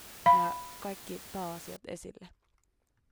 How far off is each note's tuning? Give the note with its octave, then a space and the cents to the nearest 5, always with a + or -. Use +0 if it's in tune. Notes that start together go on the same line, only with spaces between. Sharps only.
F5 -10 B5 +0